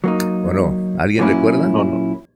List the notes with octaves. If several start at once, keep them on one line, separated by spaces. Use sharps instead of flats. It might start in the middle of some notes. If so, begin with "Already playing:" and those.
F#3 A#3 D#4
A#2 F#3 A#3 C#4 E4